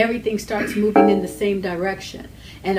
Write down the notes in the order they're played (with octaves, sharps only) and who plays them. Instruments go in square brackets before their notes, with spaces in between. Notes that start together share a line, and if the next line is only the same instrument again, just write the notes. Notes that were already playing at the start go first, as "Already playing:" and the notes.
[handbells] C#4 D#4 A4 C#5 F5 G5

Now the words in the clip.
everything starts moving in the same direction. And